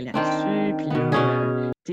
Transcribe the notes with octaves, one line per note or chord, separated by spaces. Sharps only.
D#3 C4 D4
B2 B3
B2 C#4 G#4